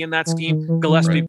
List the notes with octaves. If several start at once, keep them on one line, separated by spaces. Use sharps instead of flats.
E3
D#3
E3
E3